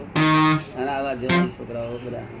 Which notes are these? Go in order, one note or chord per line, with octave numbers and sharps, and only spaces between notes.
D#3
F3